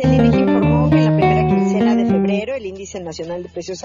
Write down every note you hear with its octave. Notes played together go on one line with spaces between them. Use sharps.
D#2 C4
A#3
G3 C4
D4
D#2 D4
D#3 D#4
D#2 F#4
G3
A#3
G3